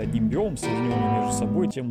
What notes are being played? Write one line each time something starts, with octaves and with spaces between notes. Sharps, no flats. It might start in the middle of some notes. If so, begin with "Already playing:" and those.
D#3 A3
C4
G3 G4 A#4
G#2 B3
G#3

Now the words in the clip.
одним биомом, соединенная между собой, тем